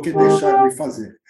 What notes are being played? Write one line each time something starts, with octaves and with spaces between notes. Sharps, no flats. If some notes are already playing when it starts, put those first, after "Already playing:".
D#3 G#3 C4 G4
G4